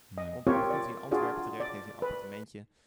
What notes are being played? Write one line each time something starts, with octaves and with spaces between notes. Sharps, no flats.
D#5
C4 F4 G4 A#4 C#5
D5
D4 F4 F#4 G#4 D5
D5
B4